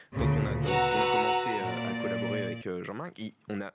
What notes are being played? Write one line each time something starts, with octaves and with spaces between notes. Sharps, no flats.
D2 A#2 C#3
F#4 B4 F#5 A#5 E6
A#2 D5